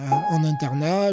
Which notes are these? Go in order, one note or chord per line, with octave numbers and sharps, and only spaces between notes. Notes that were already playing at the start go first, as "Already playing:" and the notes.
G#5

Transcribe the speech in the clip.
en internat.